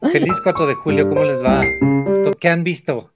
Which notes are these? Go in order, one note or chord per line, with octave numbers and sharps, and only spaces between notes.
E6
C#6
G2
C5
C2
C7
C#3
G3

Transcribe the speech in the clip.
Feliz 4 de julio, ¿cómo les va? ¿Qué han visto?